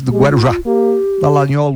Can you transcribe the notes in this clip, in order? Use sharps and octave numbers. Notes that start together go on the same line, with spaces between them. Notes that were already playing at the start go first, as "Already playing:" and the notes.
G#3 G4
F4
F4
A#3 G4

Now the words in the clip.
do Guarujá. Dallagnol